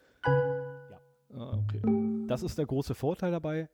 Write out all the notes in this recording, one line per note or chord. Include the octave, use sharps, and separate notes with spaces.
C#3 B4 G#5 B5 F#6
G#2
A3 G4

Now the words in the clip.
Ja. Ah, okay. Das ist der große Vorteil dabei.